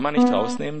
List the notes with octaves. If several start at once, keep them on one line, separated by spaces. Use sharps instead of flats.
B3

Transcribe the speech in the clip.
man nicht rausnehmen.